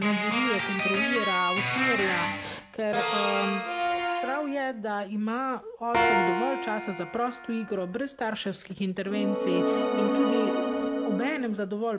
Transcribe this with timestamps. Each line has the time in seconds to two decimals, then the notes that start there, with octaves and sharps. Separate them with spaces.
0.02 G#3
0.31 A#3
0.60 G4
0.80 D#5
0.95 C#4
1.16 C#5
1.58 B2
1.78 C4
1.99 G2
2.93 A3 A#3 D#6
3.65 F4 F#4 F5
5.95 F4 F#4 A#4
9.07 A3 B3 C#4 D#5 F#5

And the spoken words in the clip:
nadzoruje, kontrolira, usmerja, ker. Um, Prav je, da ima otrok dovolj časa za prosto igro, brez starševskih intervencij in tudi obenem za dovolj